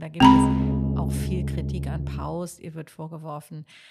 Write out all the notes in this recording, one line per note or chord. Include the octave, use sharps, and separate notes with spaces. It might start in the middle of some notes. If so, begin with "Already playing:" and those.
D2 C#3 G#3 C4 A#5 B5